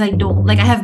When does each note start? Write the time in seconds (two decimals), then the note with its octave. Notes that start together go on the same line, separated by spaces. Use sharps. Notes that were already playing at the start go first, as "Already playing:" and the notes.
0.13 G2
0.21 F2
0.30 G2